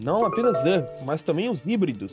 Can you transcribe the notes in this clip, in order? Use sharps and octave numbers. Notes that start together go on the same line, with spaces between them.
G4
A4
B4
E5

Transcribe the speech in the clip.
Não apenas Zergs, mas também os híbridos.